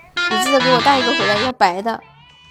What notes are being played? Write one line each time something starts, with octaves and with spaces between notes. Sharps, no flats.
F4
F#4
D5
E3
G2
E4
C3
G2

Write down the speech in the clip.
你记得给我带一个回来，要白的。